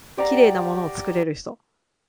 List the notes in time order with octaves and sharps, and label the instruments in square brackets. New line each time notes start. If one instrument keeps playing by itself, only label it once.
[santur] G4 D5 F#5 A#5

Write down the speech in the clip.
綺麗なものを作れる人。